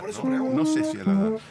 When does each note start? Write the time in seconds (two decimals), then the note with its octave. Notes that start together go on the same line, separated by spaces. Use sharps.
0.23 C4
0.56 D#4
1.06 G3
1.23 A3